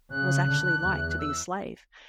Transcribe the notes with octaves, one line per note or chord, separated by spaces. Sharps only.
C#3 F#6
D3
E2
E6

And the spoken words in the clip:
was actually like to be a slave.